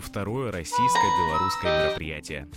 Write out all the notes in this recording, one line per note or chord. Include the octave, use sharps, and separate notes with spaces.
B4 B5
A#5
E6
G4 D#5